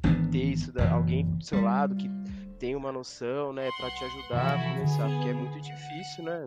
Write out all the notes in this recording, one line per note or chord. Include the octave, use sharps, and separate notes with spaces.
G#1 E3 B3 D4
F#1 B2 E3
G3
F#5 C6
C3 E3 F3 E4 F#4 A4
D3 B3 G#4
F#5